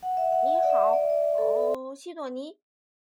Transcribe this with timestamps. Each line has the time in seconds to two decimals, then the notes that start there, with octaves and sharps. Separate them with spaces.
0.03 F#5
0.17 E5
0.32 F#5
0.48 E5
0.63 D5
0.70 E5
0.93 D5
1.01 E5
1.10 D5
1.38 A4